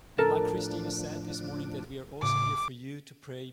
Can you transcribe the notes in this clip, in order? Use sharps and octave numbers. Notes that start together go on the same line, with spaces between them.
A2 F3 D4 A4 A#4 A5
A2 C#3 D6